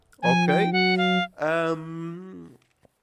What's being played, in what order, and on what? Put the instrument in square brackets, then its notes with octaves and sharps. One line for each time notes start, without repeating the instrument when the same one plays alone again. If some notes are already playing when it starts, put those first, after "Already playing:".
[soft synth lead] F3 [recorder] G#5
[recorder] G5
[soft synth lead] F#3 [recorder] F#5
[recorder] F5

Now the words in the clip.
ok? Um,